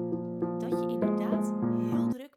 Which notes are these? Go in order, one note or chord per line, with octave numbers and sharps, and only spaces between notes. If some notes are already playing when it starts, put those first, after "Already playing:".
Already playing: A#2 F3
F3
F3
F3
G#3
G#3
A#2
A#2